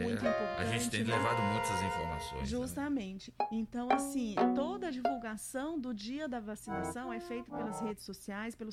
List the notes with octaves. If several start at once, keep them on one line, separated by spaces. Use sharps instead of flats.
F4 G4 C#5 D#5
G#3 A#3 B4 C5 F5 A#5
G#5
C#4 G5
F#3 G#3 B3
F5
F2 D#3 E4 F#5
F4
A2 E3 A#3 B3 C#4 D4
D#3 F#3 A4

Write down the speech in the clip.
é, muito importante. A gente tem né? levado muitas informações. Né? Justamente. Né? Então, assim, toda a divulgação do dia da vacinação é feita pelas redes sociais, pelo